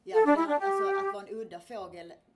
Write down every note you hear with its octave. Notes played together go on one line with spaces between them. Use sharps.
A4
D4
E4
D4
G4